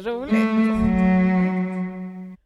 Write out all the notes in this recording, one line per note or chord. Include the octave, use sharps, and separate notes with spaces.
A3
F#3